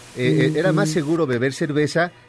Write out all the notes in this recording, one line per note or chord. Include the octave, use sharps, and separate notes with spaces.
D#3
D#3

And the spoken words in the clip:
eh, eh, era más seguro beber cerveza